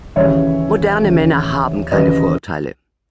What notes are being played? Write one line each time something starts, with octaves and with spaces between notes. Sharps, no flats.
D#2 C#3 E3 C#5 E5
D#2 C#3 E3
D#2 C#3 E3 B4 D#5